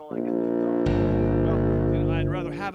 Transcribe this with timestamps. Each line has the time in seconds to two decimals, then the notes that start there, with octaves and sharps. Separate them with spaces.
0.11 A#1
0.86 G1